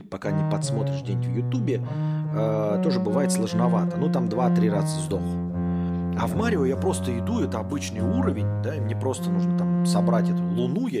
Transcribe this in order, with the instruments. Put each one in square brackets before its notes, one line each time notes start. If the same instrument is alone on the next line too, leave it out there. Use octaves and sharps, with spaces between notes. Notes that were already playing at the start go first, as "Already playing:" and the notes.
[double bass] D#3
C#3
B2
D#3
D#3
F#3
F#3
F3
F3
F3
D#3
F2
F2
F2
F#2
F#2
G#2
G#2
F3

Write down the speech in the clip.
пока не подсмотришь где-нибудь в Ютубе, э, тоже бывает сложновато. Ну, там два-три раза сдох. А в Марио я просто иду, это обычный уровень, да, и мне просто нужно там собрать эту луну, я